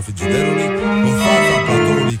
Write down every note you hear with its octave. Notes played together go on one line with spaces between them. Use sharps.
G3 F4 G#4
G#3 A#4
D#2 G3 E5 B5 C#6 D#6
G#2 D#3 A3 F4 F6